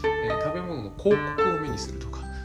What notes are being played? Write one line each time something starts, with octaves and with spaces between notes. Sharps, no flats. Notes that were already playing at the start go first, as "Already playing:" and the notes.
A4
D#5
D3
A4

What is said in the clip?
えー、食べ物の広告を目にするとか